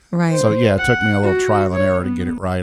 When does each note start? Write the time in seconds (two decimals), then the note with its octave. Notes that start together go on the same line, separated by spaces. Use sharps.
0.29 C5
0.78 F#5
1.23 F#4
1.74 C#5
2.02 B3